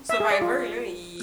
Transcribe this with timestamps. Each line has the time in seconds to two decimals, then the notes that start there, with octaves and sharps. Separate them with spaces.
0.09 E5
0.20 G#4
0.31 D5
0.42 F4